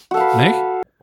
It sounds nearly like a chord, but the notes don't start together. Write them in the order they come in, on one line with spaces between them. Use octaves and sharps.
F#4 A4 F5 B4